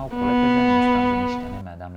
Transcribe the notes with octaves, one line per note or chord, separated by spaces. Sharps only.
B3